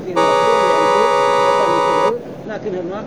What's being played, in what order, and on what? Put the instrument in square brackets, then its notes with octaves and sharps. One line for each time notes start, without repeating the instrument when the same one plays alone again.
[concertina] G#4 B4 C#5 A#5 B5 D6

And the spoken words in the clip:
فيهم رسول يعرفوه فكانوا يتبعوه لكنهم